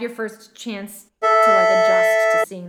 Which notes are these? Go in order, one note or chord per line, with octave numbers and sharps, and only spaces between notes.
A4 E5